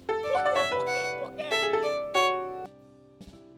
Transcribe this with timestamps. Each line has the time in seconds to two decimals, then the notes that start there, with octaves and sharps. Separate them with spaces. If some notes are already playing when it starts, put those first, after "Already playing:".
0.09 A4
0.24 D5
0.35 F#5
0.45 D5
0.56 C#5 E5
0.71 B4
0.88 F#5
1.51 A4 E5
1.62 G#4
1.73 A4
1.83 D5
2.14 F#4 C#5